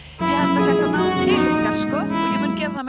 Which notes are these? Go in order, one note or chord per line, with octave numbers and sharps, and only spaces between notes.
F#1 E4
F#2 C#3
A#1 G#4
A#2 G#3 D#4
F#1 F#4
E2 C#3
A#1 D#4
A#2 G#3
G#2
E3 G#3 C#4 E4
G#1 E4
G#2 F#3 A#3
D#2